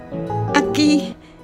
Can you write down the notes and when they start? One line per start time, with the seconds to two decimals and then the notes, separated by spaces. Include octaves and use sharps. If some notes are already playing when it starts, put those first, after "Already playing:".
0.12 E3 A3 C#4
0.29 A2 G#4
0.48 F#3 A#3 C#4 G4
0.66 A2
0.85 F#3 A#3 C#4